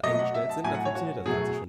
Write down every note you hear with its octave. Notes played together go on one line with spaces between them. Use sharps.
B2 F#3 A3 D#5
F#5
E5
A5
A2 F#3 A3 G#5
F#5
C#5
F#4
B2 F#3 A3 G#4